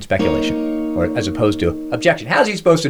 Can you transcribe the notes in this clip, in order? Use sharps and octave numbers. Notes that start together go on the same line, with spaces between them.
A#3 D#4 C#5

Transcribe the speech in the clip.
speculation, or as opposed to objection. How's he supposed to